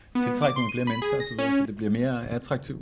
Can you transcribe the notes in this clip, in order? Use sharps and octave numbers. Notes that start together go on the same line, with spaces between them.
B3
D6
C6
D#7
B5
G#4
A#6
C#4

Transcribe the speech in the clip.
tiltrække nogle flere mennesker osv., så, videre, så det bliver mere attraktivt.